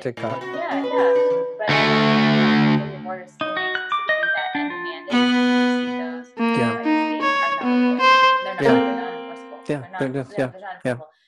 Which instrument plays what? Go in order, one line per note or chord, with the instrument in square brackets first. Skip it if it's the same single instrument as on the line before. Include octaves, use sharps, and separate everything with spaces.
[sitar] A2
B2
F#4
D#5
C#4
B4
G4
D4
E3
[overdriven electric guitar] D2 A3
[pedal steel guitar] D#4
F#4
F#6
D6
D#5
G6
F#5
D4
F4
[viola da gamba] B3
[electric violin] A#3
D#4
C#5
B3
C5
[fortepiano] A#3 C4